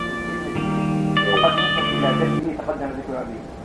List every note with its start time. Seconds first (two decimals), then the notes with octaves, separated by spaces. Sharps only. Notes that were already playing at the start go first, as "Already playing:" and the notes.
Already playing: F3 A#3 D5
0.55 D#3 G3 A#3
1.17 D5
1.37 D#5
1.58 D5
1.78 D3 F3 A3 D5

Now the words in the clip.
ابن جبريل إيه. وقد ينسب إلى جده تقدم ذكر أبيه.